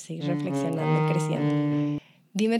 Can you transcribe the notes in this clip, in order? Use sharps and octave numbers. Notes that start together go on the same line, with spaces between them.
D3
C#3
D#3
D3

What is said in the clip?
seguir reflexionando y creciendo. Dime